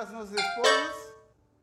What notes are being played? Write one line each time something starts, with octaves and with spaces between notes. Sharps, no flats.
F5 G5 F6
A4 D5 D#5 B5 C#6 G6